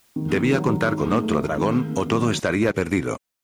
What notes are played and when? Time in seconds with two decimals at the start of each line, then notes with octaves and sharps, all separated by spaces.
0.16 D#3
0.34 D#3
0.52 F#3
0.69 F#3
0.88 G#2
1.06 A3
1.23 A3
1.41 G#2
1.58 D#3
1.76 A#3
1.94 D#3
2.12 F#3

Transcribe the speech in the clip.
Debía contar con otro dragón, o todo estaría perdido.